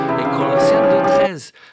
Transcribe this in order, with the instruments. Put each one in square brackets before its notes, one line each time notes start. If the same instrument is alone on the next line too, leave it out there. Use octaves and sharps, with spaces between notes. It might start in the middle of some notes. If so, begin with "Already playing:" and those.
Already playing: [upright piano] C#3 E3 [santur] G4 C5
[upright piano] C3 [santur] E4
[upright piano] C#3 [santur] F5
[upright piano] E3 [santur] C#5
[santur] G4
[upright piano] F3
[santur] C#4
[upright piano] F3
[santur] C#4
[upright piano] G3 [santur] G4